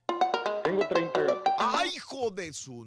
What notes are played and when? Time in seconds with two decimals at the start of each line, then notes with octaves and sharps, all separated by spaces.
0.09 F4
0.21 F#5
0.34 A#4
0.46 G#3
0.65 D#3
0.81 E5
0.95 C5
1.15 F#3
1.28 D5
1.46 G5
1.60 A3
1.74 D4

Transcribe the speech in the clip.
Tengo 30 gatos. ¡Ay, hijo de su!